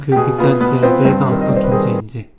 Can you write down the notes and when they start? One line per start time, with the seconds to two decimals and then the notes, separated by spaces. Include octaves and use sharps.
0.12 G4
0.16 B2 G#4
0.38 B3 F4
0.61 B2 B3 B4
0.83 B3 C4 F4 C5
1.05 G2 C4 C5
1.27 D#3 G3 C4
1.41 D#5
1.49 G2 D5
1.56 C5
1.64 B4
1.71 D#3 G3 C4 G#4